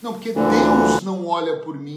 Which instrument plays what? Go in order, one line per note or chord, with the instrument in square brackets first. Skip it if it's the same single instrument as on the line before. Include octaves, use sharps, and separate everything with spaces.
[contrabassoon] D2 [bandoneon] A#2 D3 E3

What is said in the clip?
Não, porque Deus não olha por mim.